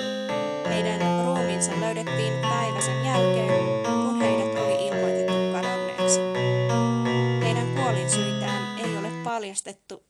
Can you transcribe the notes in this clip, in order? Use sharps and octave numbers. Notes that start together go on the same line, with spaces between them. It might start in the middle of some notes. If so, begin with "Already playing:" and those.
Already playing: G#3 C4
D3
F2
F3
F2
E3
C3
A3
C3
F#3
A2
A#3
A2
C#3
F#2
F#3
B3
F#3
B2
A#3
B2
E3
C3
G#3
B3
E3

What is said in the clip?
Heidän ruumiinsa löydettiin päiväsen jälkeen, kun heidät oli ilmoitettu kadonneeksi. Heidän kuolinsyitään ei ole paljastettu